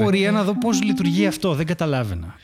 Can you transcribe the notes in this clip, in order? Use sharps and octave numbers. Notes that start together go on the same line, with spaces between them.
F#3
F3
B3
C4
C4
C#4
D#4